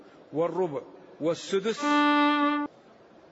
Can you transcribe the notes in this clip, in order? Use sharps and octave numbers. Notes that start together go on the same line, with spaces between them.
D4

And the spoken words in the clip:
والربع والسدس